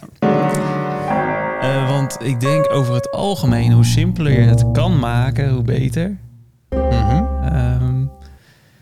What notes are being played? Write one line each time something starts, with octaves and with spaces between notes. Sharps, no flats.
D3 D#3 F#3 G#3
G#1 G5
C#5
A#1
C2 A#2
C#2 G3 G#3 C4 G4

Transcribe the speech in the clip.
Ja. Eh, want ik denk over het algemeen, hoe simpeler je het kan maken, hoe beter. Mhm. Ehm,